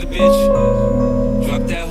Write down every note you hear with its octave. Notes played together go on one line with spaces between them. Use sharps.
G#3 C#5
C5
A#2 B4
B3
G#3